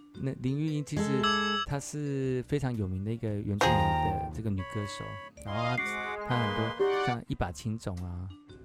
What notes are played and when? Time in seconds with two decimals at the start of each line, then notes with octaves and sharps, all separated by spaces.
0.97 G#3 A4
1.23 D6 E6 G#6
3.61 D#2 D#3 F3 G#4 G5 A#5
4.58 C#5 B5
5.47 E4 D#5 F5 C6
5.78 G#3 F#4 F#5 D6 C7
6.30 A#3 B4 C6
6.80 D#4 F#4 G4 D5 F#5 C6